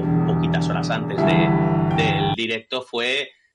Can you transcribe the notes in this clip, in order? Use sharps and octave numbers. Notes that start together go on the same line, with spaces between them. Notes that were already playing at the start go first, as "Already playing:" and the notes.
Already playing: E1 E2 D3 G3
G1 G2 E3 G3 E5
G5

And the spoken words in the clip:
poquitas horas antes de, del directo, fue